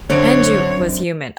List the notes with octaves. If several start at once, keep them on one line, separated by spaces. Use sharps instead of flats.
F#2 D3 C4 D4 C#5 D7